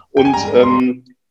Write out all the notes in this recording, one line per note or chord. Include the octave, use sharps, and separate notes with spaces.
G5
G#5
G#2 G3 A#5
C6